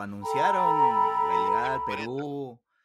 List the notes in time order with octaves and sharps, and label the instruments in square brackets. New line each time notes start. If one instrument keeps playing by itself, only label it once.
[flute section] A4 G5 A#5 B5